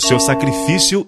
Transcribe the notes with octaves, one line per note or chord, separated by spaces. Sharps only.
C#4 A#4 E5 A5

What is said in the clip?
seu sacrifício